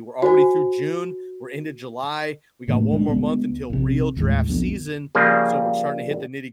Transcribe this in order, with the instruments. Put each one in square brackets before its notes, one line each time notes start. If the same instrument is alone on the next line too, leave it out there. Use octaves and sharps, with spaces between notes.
[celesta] F#4 [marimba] C5 G#5
[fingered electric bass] A2 D3 A3 A#3
A#2 G#3 D4
D2 G#3 B3
A#1 C3
D#2 A2 G#3
B1 F2 B2 D3
[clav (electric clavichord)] C#3 F3 G3 A#3 F4 G#4